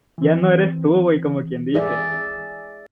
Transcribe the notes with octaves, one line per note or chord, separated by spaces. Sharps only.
E3 C4
G#4 D5 E5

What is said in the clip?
Ya no eres tú, güey, como quien dice.